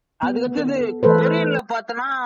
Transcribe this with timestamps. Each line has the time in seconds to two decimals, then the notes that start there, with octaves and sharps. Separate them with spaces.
0.23 B3
0.81 A4
1.03 E3 A3 A4 B4 C5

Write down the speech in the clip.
அதுக்கு அடுத்தது கொரியன்ல பார்த்தனா